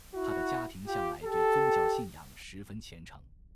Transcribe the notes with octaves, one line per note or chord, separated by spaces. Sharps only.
E4 F#4
F4 G4
G4 A4